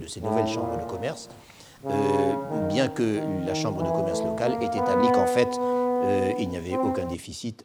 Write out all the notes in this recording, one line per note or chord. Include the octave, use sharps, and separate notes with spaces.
A2
A#2
C#3
D#3
D#3
D#3
E3
A3
A#3
B3
B3
C4